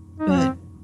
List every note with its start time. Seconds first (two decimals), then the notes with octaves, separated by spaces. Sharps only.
0.20 D#4
0.31 C#4
0.37 C4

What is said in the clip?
but